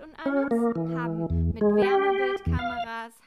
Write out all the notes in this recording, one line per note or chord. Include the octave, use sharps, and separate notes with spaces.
C#4
A#3
E3
E2
G#3
G4
E2
F5